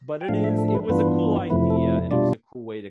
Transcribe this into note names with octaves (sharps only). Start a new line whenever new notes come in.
G5
A2 F3 A3 D4 F5
E5
A4
A4
B4
G2 E3 B3 D4 F4 B4
F2 C3 F3 A3 E4 B4
A4
B2 G3 D4 F4 D5